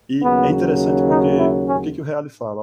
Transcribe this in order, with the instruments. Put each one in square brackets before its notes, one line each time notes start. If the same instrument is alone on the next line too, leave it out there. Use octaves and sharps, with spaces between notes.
[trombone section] D#2 C#3 F#3 B3
D#4
E4
C#4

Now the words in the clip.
E é interessante porque o que, que o Reale fala?